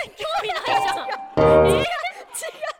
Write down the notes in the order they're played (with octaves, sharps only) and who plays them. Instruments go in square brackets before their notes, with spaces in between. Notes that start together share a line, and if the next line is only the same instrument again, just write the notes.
[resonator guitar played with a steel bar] G5 A#5
[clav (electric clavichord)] D#2 [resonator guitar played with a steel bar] B2 D#3